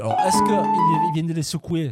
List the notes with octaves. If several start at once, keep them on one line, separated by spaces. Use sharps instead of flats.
F#5
G#5
A5
D3 G#3 D4 B5
A5
A5
B5
A5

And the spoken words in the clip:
Alors, est-ce qu'il il vient de les secouer?